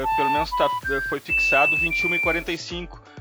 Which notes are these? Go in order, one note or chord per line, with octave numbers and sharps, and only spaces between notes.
A5
B5
G6
E7
D7